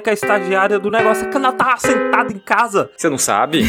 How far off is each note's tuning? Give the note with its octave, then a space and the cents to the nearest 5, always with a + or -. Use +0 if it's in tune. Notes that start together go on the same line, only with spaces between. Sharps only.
C4 -10 G4 +0
A3 +0 F#4 +45 D#5 -35
C4 -20 G#4 -5 B4 +0